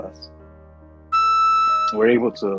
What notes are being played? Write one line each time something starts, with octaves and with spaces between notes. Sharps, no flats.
E6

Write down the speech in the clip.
us. We're able to